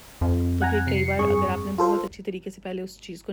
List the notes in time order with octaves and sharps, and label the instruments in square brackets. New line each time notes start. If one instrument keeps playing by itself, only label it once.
[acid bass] F2
[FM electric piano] F#5 G#5 A#5
C3 C7 C#7
G2 G#4 C#6
F4 A4 C5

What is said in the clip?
تو پھر کئی بار اگر آپ نے بہت اچھی طریقے سے پہلے اس چیز کو